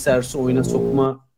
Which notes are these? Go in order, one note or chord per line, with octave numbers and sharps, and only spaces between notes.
A#1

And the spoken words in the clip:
servisi oyuna sokma